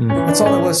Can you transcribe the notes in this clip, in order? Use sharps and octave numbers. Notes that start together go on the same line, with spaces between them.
C#4
E3
D4
A2
C#4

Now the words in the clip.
That's all it was.